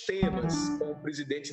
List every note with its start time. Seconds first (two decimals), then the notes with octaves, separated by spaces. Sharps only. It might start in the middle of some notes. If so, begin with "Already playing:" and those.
0.22 F#3
0.33 F#3
0.43 E3
0.53 D4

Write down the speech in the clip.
temas com o presidente